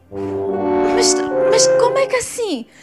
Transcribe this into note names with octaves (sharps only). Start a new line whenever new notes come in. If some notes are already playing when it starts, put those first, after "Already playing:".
G2
A#3 D4 F#4
C#3 E3 G4 G#4 C5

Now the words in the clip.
Mas, mas como é que assim?